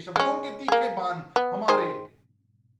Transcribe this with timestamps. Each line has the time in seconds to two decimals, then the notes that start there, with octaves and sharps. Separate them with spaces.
0.16 G#3 C#4
0.68 A#3 G#4
1.36 B3
1.68 D#3 G#4 C5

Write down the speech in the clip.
शब्दों के तीखे बाण हमारे